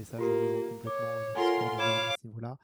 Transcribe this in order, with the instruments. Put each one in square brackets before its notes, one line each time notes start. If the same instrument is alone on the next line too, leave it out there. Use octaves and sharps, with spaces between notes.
[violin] A#3 [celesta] F4 G4 A#4
[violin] C#5 [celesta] D6
[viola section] F4 A#4 C6 [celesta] A4 F#5 G#5
[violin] C#5 D6 [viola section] F5 [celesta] B5 G#6 E7